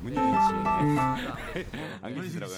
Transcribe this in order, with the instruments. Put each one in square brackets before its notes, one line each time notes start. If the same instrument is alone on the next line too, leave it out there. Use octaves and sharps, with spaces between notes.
[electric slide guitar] C4 [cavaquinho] A4
[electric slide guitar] G3 [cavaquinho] E5 A5 D6
[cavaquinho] A4
E5 A5 D6
[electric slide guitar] D3 [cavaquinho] A4
[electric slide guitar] C3 [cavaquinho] E5 A5 D6